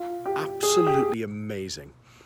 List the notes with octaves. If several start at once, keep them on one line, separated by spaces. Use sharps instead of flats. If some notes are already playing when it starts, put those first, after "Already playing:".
Already playing: F4
G4
G#4
G4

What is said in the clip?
absolutely amazing.